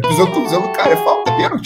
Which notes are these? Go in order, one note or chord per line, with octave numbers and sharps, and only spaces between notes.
E4 B4
A#4
G#4 A4
A#4
G4
F#4 A4
G#4
F4 A4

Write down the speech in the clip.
Pisou no tornozelo cara, é falta, é pênalti.